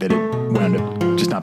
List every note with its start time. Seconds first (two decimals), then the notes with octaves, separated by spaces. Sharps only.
0.10 A3
0.32 B2
0.55 G#3
0.78 G#2
1.01 F3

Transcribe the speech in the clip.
that it wound up just not